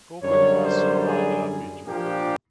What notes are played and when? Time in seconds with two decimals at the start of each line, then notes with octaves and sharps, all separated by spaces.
0.22 F#2 D3 G3 C#5
0.63 C5
1.04 G#4
1.86 A#2 F3 A#3 D4 G4